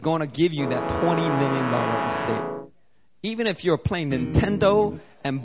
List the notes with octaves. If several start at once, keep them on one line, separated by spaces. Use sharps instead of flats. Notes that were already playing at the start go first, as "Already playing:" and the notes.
B1 E2 C#3 E3 A3 G#4
E2 C3 D#3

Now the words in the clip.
going to give you that $20 million estate. Even if you're playing Nintendo and